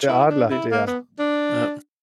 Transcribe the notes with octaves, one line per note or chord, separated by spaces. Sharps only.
E4
D4
E4
A#3
B3
D4